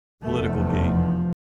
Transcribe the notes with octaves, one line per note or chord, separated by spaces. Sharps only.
F1 E2 C3 A3
A3
F3